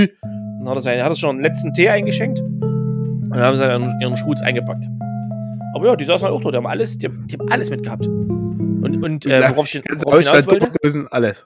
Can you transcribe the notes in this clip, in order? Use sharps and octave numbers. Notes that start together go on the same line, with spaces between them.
A2 G#3 E5
C3 E3 G#3
C3 E3 G#3 E5
D5
C3 E3 G#3 C5
C3 E3 G#3 A4
B2 G#3
B2 G#3 F5
E5
B2 G#3
B2 G#3 F5
E5
B2 G#3 F5
B2 G#3 A4
B2 G#3
B2 G#3 G#4
A2 F3 G#3 G#4
F4
A2 F3 G#3 E4
E4